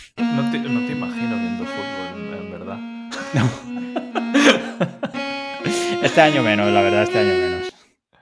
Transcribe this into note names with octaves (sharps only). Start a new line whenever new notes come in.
A#3
B3
A#3
C#4
G#3
A#3
C#4
B3
A#3
C#4
F4
D#4
F4
F#4